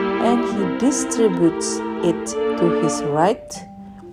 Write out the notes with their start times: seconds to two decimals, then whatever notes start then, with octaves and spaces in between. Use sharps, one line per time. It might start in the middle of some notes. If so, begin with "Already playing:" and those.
Already playing: G3 A#3 E4 G4
0.58 C4 E4 A#4
1.44 A3 E4 G4 A#4
2.30 A#3 D4 A4 D5